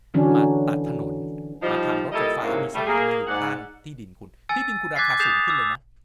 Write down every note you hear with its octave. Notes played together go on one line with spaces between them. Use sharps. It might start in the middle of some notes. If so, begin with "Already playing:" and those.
D3 E3 F#3 C#4 D4
F3 G3 D#4
A#2 G3 E4 A4 D#5
G#2 C3 F#3 A#3 C#4 E4
G3 A3
A#3 G#4
G#2 D5 F#5
G#5 E6 A6 C#7 D#7
D6 F#6 G#6 A6 B6 C7
D#6 G6 A6 C7 E7 F7
D6 E6